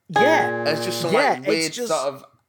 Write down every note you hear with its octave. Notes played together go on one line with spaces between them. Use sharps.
A#2 G#4